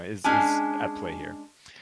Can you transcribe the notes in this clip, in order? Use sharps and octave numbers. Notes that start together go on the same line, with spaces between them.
G#3 C#4 D4 G#5